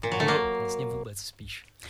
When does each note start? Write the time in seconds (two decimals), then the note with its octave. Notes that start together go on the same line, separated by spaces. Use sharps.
0.03 A#2
0.12 F#3
0.20 A3
0.28 A#3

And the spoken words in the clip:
takže no. vlastně vůbec spíš.